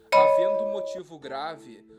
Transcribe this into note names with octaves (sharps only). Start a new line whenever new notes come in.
C#5 D#5 B5